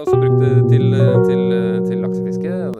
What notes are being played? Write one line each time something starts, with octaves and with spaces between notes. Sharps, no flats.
F#4
B2 G4
B2
A#2
A#2
F#3
B2 C#5
B4
F#3 F#4 A#4
F#3